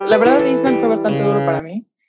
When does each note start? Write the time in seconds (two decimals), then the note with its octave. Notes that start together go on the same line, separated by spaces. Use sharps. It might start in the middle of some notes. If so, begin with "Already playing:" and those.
Already playing: G3
0.11 B4
0.25 E3
0.39 A4
0.66 G3
1.09 C#3